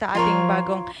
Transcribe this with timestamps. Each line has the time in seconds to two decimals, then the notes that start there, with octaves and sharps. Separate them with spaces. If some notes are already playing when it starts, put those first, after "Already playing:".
0.14 F3 F4 A#4 C#5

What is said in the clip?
sa ating bagong